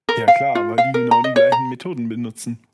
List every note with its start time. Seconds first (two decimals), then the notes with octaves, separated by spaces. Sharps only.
0.09 A#4
0.28 F5
0.55 F4
0.78 F5
0.94 A#4
1.11 A#5
1.24 D#5
1.36 C#5
1.52 A#5